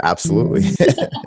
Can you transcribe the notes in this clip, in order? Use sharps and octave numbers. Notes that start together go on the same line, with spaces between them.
E3
C3
G3